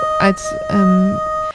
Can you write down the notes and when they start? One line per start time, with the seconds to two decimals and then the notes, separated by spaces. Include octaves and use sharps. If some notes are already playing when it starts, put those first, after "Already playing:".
Already playing: D#5
0.45 D#5